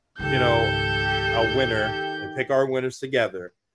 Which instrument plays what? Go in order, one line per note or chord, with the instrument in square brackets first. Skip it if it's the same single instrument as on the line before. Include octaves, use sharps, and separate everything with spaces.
[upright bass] C#2 G#2 [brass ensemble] D#3 G4 [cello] A4 [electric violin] G6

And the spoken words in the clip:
you know, a winner and pick our winners together.